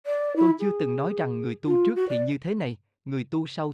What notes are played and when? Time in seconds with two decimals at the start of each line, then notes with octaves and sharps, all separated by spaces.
0.06 D5
0.36 E4
0.60 G#4
1.67 F4
1.96 F#4
2.09 D5